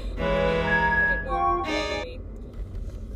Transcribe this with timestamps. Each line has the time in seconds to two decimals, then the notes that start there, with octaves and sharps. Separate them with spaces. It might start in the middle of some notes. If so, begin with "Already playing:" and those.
0.18 E3 G#3 B4 C#5
0.62 A#5 G#6
1.28 F4 G5 C#6
1.64 D#4 G#4 D5